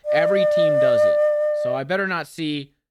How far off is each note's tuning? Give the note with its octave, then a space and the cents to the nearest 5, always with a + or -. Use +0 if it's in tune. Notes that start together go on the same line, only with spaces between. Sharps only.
D5 +35